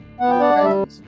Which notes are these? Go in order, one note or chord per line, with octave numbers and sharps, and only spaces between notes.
B3 F#5
G5
D4 D5 F#5
G3 D5
E5